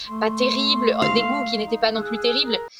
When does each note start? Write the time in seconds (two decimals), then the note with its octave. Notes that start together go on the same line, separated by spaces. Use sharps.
0.07 A3 C6
1.02 F5
1.66 D#4
1.95 G#4 E6 F#6
2.44 A#4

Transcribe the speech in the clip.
pas terribles, des goûts qui n'étaient pas non plus terribles.